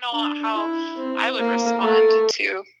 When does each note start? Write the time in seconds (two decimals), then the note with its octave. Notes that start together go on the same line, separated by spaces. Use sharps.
0.12 D4
0.54 E4
0.96 C4
1.38 A#3
1.81 A3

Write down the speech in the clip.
know how I would respond to